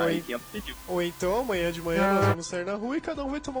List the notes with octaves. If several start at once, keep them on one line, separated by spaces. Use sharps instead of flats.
G3
G#2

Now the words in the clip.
Aí que entra o pedido. Ou então, amanhã de manhã nós vamos sair na rua e cada um vai tomar